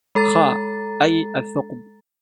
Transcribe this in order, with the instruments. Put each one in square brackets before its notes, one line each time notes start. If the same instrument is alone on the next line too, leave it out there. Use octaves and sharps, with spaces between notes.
[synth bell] G#3 A4 A#5 A6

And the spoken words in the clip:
خا أي الثقب.